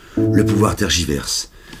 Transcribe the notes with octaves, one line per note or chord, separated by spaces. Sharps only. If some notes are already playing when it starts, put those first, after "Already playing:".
A2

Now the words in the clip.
le pouvoir tergiverse.